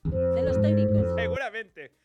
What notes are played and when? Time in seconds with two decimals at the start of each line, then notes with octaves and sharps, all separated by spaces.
0.05 E2
0.12 F2 C5
0.41 A4
0.47 F2
0.55 G#2
0.69 E4
0.88 G#2
0.98 F2 A4